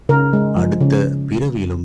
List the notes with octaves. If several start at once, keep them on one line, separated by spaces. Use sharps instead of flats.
C#3 A#4
G#3
F3
C#3